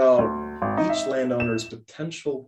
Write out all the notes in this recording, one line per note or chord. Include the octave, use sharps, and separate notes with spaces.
D2
G#1
D#4
E5
E7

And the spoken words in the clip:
out each landowner's potential